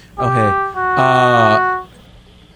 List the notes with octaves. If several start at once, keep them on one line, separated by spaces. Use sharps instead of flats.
G4
F#4